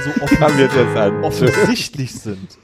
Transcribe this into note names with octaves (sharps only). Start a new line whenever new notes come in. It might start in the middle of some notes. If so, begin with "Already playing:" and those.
Already playing: B4 C#5
A#4 C5
A4 B4
G#2 D#3 G#3 B3
C5
A4 B4